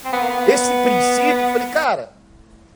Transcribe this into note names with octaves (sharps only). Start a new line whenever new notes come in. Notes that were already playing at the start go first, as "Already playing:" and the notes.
C4
B3
A#3
B3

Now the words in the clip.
esse princípio, eu falei, cara,